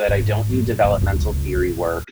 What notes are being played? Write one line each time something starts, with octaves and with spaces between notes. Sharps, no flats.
G#2
F2 A#2
F#2
D2
C#2
D1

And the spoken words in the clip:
it. I don't do developmental theory work.